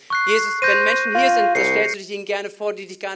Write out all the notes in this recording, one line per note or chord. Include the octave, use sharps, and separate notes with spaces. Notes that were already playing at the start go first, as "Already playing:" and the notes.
C#6 F#6 C7
C5 G6 A#6 D#7
F4
C2 C7 C#7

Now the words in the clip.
Jesus, wenn Menschen hier sind, das stellst du dich ihnen gerne vor, die dich gar